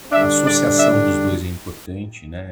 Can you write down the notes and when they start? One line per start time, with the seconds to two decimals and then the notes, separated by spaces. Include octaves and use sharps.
0.12 D3 G3 D4 E5
0.45 D5
0.77 E5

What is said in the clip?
A associação dos dois é importante, né?